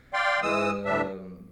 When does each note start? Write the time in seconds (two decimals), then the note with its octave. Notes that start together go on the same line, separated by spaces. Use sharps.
0.14 D5 F5 G5 C6
0.42 E3 G#3 D#6 E6
0.85 D2 A2 D4 E5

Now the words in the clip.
äh,